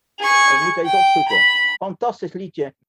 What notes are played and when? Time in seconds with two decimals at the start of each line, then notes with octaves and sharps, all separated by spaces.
0.19 G#4 C#6
0.85 G5
1.28 B5